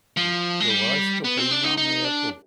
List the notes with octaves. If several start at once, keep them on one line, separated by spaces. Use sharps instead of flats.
F3
G#3
G3
B3
C4
D4
D#4
D#4
D4